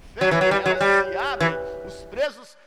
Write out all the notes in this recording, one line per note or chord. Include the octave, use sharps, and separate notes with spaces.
F#3
E3
F#3
G3
F#3
G3
E3